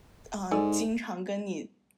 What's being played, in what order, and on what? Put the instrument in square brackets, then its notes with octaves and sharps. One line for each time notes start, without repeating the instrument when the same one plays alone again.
[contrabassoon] G#2 [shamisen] A4 D5 G#5